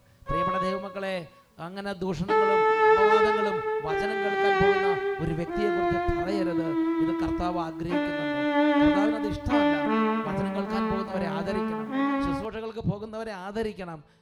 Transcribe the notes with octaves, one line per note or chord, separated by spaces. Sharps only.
C#5
A4
G4
F4
E4
D4
D4
A3
G3
A3
G3
A3
C#4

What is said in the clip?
പ്രിയപ്പെട്ട ദൈവമക്കളെ അങ്ങനെ ദൂഷണങ്ങളും അപവാദങ്ങളും വചനം കേൾക്കാൻ പോകുന്ന ഒരു വ്യക്തിയെക്കുറിച്ച് പറയരുത്. ഇത് കർത്താവ് ആഗ്രഹിക്കുന്നുണ്ട്. കർത്താവിനത് ഇഷ്ടമല്ല. വചനം കേൾക്കാൻ പോകുന്നവരെ ആദരിക്കണം. ശുശ്രൂഷകൾക്ക് പോകുന്നവരെ ആദരിക്കണം.